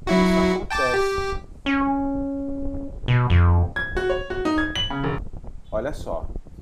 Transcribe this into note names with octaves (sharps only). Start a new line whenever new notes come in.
F#3 E4 F#4
G5 A5 D6
G4
C#4
B2
F2
G#6
F#4
C#5
F#4
D#4
G#6
F#7
C#3
E1